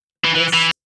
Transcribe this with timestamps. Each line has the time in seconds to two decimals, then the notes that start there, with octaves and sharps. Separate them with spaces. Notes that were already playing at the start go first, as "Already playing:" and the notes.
0.25 E3
0.35 E3
0.53 E3